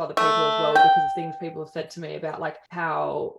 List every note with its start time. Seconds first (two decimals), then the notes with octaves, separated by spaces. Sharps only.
0.17 A3
0.75 G5